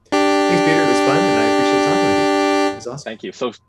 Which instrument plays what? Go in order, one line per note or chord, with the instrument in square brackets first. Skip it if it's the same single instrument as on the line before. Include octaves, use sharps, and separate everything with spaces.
[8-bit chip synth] D4 G4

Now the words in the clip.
Thanks peter. It was fun and i appreciate talking with you was awesome thank you so